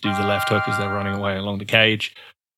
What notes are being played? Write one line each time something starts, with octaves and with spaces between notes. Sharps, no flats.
D#5 G5 C6 D6 F6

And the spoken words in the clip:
do the left hook as they're running away along the cage.